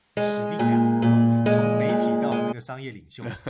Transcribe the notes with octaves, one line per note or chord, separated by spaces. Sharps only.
G#3
A#2
A#2
G#3
A#2
G#3